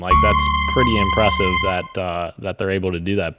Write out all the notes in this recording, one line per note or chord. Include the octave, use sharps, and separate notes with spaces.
D2 F#3 C6 C#6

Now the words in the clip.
Like that's pretty impressive that uh, that they're able to do that.